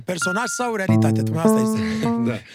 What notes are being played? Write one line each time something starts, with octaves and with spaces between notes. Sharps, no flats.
F6
A2
A3
A#3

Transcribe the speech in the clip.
Personaj sau realitate? Tocmai asta este. da.